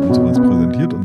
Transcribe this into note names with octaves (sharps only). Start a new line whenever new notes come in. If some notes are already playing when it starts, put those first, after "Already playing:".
Already playing: C#4
B2
B3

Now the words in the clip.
und sowas präsentiert und